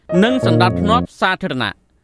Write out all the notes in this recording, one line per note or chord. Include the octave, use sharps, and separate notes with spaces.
D#5
C#5
D#5
A#2 C#5
F2